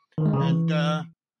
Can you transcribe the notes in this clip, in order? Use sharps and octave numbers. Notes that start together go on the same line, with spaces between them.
D#3
G#3
C#3
E3